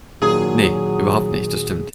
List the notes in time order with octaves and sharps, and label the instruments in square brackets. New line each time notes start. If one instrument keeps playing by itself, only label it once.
[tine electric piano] A#2 D#3 [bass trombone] F#3 [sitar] G#4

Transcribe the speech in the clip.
nee, überhaupt nicht, das stimmt.